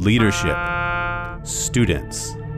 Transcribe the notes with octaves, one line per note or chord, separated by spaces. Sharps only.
G3
F3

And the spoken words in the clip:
leadership. Students